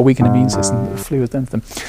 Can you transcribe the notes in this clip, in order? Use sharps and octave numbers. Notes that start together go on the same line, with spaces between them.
G#2
G2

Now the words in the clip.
weakened immune system that the flu has done to them.